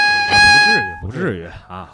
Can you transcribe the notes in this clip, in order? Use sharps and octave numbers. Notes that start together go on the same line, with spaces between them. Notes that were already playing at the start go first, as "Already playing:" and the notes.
Already playing: G#5
G#5